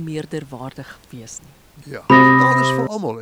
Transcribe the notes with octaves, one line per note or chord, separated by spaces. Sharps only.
C3 B5 D#6 A#6